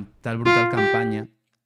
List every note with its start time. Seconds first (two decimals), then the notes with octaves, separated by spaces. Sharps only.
0.46 F4
0.77 G4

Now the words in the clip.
tal brutal campaña